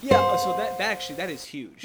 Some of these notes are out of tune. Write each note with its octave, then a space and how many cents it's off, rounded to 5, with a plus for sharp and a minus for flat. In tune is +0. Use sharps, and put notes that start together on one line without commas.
C5 +0 F#5 -45